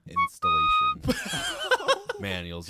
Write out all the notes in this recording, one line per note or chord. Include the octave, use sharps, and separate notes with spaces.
C#6
D#6